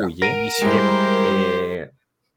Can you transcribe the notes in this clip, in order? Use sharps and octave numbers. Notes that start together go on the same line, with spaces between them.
A#4 F#5 A#6 D7 D#7
G3 G#3 E4 G4 C5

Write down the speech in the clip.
De Jordan Peele. Eh,